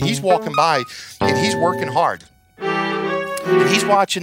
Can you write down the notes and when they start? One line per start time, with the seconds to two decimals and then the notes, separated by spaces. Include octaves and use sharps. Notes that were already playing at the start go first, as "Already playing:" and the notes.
0.02 C#3
0.30 A3
0.54 D#6
1.21 G2 A#2 A#3 C4 G4 C#5 A5 A6
2.60 E3 G3 G4 A4
3.07 C#5
3.43 E3 F#3 A#3 F#4 G4